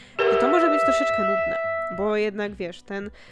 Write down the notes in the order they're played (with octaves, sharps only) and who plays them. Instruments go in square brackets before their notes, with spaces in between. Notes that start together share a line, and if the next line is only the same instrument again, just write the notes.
[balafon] G4 A#4 B4 [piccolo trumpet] E5